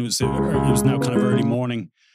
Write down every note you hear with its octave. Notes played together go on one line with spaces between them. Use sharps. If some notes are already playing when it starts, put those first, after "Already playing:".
C#2
G#3
C#2
G#3
C#3
B3
G#3
C#3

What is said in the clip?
It was, it was now kind of early morning